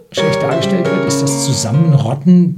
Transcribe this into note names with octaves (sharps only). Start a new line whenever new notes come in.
G3 A#4 C#5
C#3
C5 E5
G3
C#3 A#4 C#5
C#3
A#3
F3
F3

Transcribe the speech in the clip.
schlecht dargestellt wird, ist das Zusammenrotten